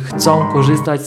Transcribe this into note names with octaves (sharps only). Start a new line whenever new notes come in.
G#2 D#3 G3
A#5
B5
C6
C#6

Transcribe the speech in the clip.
chcą korzystać